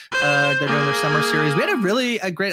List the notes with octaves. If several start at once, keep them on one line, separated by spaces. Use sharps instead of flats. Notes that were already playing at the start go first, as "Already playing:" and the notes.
C5
A#3 G#4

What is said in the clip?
Uh, they're doing their summer series. We had a really a great.